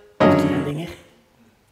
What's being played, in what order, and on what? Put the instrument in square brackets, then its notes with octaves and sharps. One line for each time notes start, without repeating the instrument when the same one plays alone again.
[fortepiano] G#1 F#2 D3 F#3 C#5 D#5